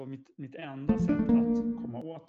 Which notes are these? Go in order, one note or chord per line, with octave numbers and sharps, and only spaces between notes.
A3
F3
D4
A3
A#3